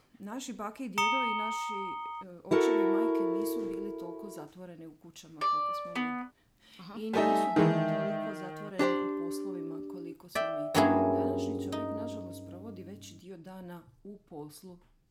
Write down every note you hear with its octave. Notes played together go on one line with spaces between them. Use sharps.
A#5 D#6 C#7 G7
E4 F#4 A4 A#4
D5
B3
G3 A3 D#4 E5 G#5 A5
D#3 E3 G#3 D#4
D4 G4 C5 D5
D5 E5 G5
G2 F#3 A#3 C#4 E4 G#4
D#4